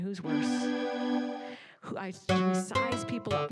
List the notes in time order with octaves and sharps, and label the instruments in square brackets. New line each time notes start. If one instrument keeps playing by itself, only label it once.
[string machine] B3 D4 G5 G#6
[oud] F#3
C4
E4
D3